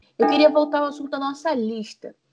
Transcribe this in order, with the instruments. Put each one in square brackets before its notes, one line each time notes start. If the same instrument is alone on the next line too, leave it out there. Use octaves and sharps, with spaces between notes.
[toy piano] D4 E4 A4 E5 G5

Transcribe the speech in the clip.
Eu queria voltar ao assunto da nossa lista.